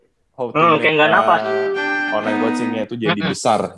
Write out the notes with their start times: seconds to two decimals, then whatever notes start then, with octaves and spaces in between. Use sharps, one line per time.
0.63 D#4
1.08 A#3 F#5
1.41 G4
1.75 D4 G5
2.21 B3 D#4